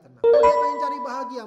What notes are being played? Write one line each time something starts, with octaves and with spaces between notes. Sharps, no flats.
A#4
D5
B5